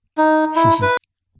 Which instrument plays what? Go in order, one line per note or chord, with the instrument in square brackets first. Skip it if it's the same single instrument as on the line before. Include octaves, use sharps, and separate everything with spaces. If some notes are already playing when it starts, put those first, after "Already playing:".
[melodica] D#4
E4
B4